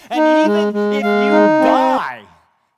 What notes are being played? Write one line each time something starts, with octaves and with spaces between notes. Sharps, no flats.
D#4
G#3
G#3
G#3 F5
D#4
C4